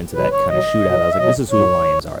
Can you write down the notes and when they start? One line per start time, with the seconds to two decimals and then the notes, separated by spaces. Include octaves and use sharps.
0.13 B2 F#3 B4
0.31 C#5
0.47 B2 F#3 D#5
0.82 B2 F#3
1.11 E5
1.17 B2 F#3 D#5
1.51 A2 F#3 C#5